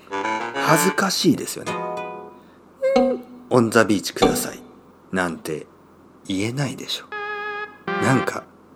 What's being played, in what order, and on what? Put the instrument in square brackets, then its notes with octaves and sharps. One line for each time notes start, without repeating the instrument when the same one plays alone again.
[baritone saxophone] G2
A2
A#2
C#3
D3
[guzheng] F3 G#3 B3 F#4 D#5
B4
[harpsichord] B3
B1 D3 B3 D6
[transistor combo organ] G#4
F3 G3 G4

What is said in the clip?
恥ずかしいですよね「オン・ザ・ビーチください」なんて言えないでしょなんか